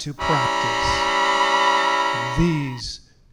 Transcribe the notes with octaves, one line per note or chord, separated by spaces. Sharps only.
G3 C#4 E4 A#5 B5